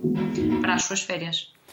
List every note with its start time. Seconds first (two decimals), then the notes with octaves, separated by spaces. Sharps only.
0.03 E3 G#3 B3 F#4
0.38 A#2 A#3 D#4 F#4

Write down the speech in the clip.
para as suas férias.